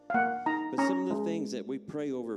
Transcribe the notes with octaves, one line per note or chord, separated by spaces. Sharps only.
F5
A#3 F#5
D#4 A#5
C#4 A#5
G#3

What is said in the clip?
But some of the things that we pray over